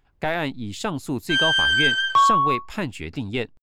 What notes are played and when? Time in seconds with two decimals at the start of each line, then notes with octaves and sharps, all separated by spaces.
1.31 G6
2.15 C#6